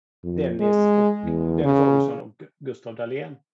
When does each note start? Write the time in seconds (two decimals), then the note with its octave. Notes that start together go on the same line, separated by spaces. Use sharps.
0.24 F2
0.60 G#3
1.24 E2
1.64 C#3